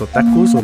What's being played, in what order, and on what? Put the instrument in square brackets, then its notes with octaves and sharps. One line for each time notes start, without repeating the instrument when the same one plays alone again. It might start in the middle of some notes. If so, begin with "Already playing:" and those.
[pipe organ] A#3